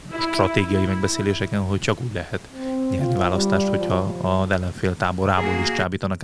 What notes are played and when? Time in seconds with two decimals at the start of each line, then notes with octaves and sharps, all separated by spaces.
0.11 E4
0.57 E4
2.53 C4
3.01 F4
3.32 G3
3.80 F3
5.37 A#3 F#4 G#4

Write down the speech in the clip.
stratégiai megbeszéléseken, hogy csak úgy lehet nyerni választást, hogyha az ellenfél táborából is csábítanak